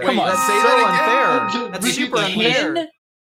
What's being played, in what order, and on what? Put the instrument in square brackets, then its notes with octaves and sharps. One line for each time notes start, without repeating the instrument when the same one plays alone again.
[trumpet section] C4 A#5 D#6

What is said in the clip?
come on. That's say so that again? unfair. Uh, That's super that, unfair.